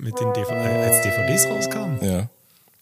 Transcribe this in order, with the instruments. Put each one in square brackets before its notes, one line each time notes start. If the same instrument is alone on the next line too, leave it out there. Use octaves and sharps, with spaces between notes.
[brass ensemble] B3 B4
[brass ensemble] A#2 [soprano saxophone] E5
[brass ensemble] C3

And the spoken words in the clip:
mit den DV äh, als DVDs rauskamen? Ja.